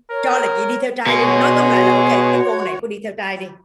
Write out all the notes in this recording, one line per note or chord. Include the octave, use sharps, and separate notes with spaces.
A#4 C#5
B2 F#4 G#4 C#5 C6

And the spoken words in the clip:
cho là chị đi theo trai đi nói tóm lại là ok cái cô này có đi theo trai đi